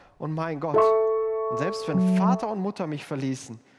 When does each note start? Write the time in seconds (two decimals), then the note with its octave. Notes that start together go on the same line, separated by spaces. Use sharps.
0.74 A4 E5 C#6
1.94 F#3